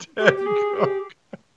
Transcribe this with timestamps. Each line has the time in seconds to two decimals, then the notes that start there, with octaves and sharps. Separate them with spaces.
0.19 G4
0.37 G4
0.46 G#4
0.74 G4